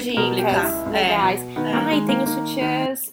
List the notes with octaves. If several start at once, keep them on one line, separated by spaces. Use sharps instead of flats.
B2 A#4
G4
C#2
E4
C#2
B2
D#3 B3
A#3
D#3 G#3
A#3
D#3 A#3
D#3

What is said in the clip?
dicas pública. É, legais. é. Ah, e tem os sutiãs